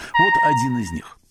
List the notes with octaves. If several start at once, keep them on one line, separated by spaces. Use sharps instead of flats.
A#5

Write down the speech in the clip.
Вот один из них.